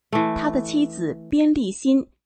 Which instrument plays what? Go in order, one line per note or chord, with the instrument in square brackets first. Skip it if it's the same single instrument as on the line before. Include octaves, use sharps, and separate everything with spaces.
[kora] E3 A3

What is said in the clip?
他的妻子边立新